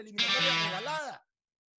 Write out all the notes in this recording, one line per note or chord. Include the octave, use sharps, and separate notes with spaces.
A#3
G3
E3